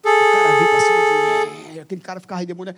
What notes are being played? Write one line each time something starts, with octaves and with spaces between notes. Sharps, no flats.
G#4 A4